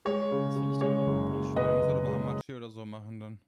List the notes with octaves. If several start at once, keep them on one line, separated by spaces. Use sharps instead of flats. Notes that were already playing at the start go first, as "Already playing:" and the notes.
G#3 C#5
C#3
C#3
G#3 C#5
F#1
G#3
F#1 B4 D#5
F#1
G#3